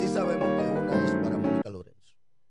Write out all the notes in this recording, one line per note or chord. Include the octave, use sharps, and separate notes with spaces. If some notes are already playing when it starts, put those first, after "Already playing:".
Already playing: D#3 G3 A#3
C#5
D#3 G3 A#3 C#5
D#5
B4
G2 D#3 F#3 A3 C#4 C5
D#3 F#3 A3 C#4